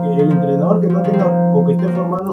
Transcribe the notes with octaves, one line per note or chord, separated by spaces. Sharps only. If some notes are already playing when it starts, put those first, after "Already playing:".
Already playing: F3 A#3 C4
D#3
F3
F3
D#3 G3
C4
F3 A#3
C4
A#3
G3